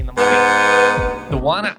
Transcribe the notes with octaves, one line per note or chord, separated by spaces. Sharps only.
G#2 B3